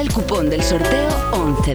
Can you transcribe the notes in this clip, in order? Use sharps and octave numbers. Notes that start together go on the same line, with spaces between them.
C5 C#5
E3
E4 G4 C#5 A#5 G#6
C#4 F#5 G#5 D#6
A4 A5 C6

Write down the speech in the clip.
el cupón del sorteo 11